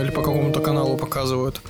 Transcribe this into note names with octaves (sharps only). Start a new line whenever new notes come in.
D#3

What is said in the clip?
или по какому-то каналу показывают.